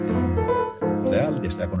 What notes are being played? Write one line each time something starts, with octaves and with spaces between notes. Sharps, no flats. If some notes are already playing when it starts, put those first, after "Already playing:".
Already playing: G#2 F3
A3
B3
A4
B4
A4
G#2 F3 A4
C4
A3